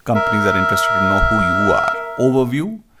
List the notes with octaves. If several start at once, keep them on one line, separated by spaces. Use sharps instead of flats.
A#4 E5